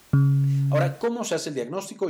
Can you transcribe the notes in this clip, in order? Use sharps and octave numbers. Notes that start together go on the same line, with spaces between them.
C#3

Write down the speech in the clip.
Ahora, ¿cómo se hace el diagnóstico?